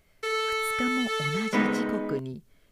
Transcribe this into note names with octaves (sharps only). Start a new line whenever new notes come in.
A4
G#3 B3 D#4